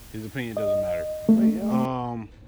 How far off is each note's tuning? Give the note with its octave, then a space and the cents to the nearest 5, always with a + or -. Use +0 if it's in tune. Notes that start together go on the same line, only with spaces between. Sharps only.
D#5 -15
A3 +20